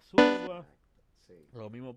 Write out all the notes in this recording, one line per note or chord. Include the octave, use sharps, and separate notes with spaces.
B3 D4 B4